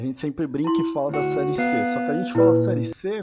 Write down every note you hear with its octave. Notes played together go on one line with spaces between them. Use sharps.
E4 C6
D2 F#4
B3 F5
A#2 E4 B4